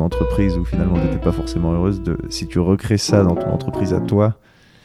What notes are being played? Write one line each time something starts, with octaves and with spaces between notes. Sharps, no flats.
A#1 A#4 B4
G3
D#3 B3 C4
E4
D#3 E3 F#3 G#3 C4 D#4
F#4 G#4 C#5 D5 E5 G5
C3
D#4 F#4 D#5
A#2 F3 C#4